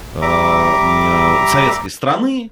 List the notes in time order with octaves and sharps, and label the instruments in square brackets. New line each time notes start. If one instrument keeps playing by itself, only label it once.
[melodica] G3 E5 A#5 D6